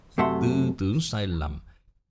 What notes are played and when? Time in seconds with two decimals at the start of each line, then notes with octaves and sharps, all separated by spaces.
0.18 F#2 C3 A3 E5 F#5 C6